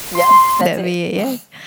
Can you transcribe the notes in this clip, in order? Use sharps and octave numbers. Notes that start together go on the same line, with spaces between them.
C6